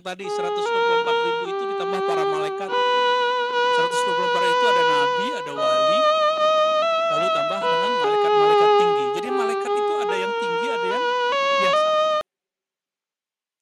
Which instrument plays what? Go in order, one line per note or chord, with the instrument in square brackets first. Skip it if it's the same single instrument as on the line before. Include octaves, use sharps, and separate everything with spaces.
[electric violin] G#4
A#4
A#4
G4
B4
B4
B4
D#5
D#5
E5
B4
G#4
G4
G#4
A#4
B4
C#5
D#5